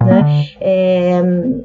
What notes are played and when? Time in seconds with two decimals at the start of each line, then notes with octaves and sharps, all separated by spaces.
0.01 A#2
0.11 A#3
0.21 D3